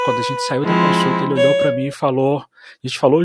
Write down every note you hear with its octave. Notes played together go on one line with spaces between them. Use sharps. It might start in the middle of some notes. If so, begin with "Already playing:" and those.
Already playing: B4
F3 G#3 C4 E4
C#5